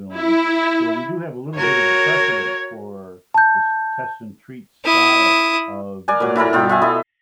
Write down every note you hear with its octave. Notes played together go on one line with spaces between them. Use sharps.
E4
F#4 A#4 C#5
A5 G6
E4 D#6
A#4 D5 F#5 G#5
A#2 F#3
E3 E4 A4 A#4
B2 F4 G5
F4 E5 G#5
E4 A4 D#5